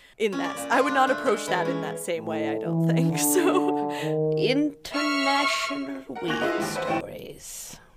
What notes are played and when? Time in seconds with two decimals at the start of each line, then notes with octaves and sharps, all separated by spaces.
0.32 C#4
0.44 D5
0.57 A#2
0.72 F4
0.88 D4
1.07 A3
1.26 G#3
1.47 E3
1.65 C#4
2.17 A2
2.64 E3
3.10 D3
4.01 D#3
4.94 E5 C#6 F6
6.15 A#4 F#5
6.28 A#3 G#5 C#6 F#6 A#6 F7
6.41 E4 F4 G#4 B4 D#5 F#5
6.58 D#2 G#2
6.76 B4 C5 E5 F#5
6.87 A1 A2 D#3 G5 E7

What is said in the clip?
in that I would not approach that in that same way i don't think so International weed stories.